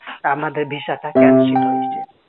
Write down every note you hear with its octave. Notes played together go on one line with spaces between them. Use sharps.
C3 G4 E5
G5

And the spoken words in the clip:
আমাদের ভিসাটা ক্যান্সেল হয়েছে।